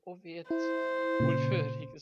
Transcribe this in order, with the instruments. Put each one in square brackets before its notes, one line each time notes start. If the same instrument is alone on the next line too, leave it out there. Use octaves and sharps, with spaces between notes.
[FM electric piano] E4 [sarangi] C5
[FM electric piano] A#2 C#3